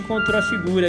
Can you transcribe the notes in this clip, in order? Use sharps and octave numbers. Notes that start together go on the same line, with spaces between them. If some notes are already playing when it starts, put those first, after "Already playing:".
F6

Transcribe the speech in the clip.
encontrou a figura